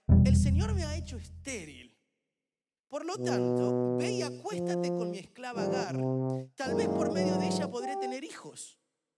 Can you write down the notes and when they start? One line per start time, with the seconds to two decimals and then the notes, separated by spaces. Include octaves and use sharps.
0.09 F1 E2 B2 G3
3.18 B2
4.52 F3
5.56 A1 D#3 F3 G3
5.90 C3
6.65 F#2 A#2 D#3 G#3 A#3 E4
7.13 G#2 D3 E3 F#3
7.81 G4